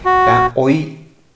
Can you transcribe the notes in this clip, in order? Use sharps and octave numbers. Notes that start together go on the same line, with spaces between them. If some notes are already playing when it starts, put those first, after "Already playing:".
F#4